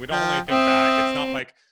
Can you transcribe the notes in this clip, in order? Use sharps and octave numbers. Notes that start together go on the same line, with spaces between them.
F3 G5
C4 E5 G5 D#6